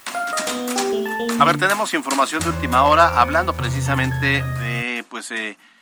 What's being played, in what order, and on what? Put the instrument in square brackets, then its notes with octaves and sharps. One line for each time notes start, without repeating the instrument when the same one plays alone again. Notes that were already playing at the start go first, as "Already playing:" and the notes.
[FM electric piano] F5
D#5
B3
G4
A3
A5
A#3
D3
[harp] E2
C5
D6
B3
C3
A4
G#6
D#5
D#7